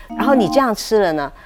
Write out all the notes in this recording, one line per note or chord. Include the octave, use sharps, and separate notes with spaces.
A#3 D#4 F5
G5
C6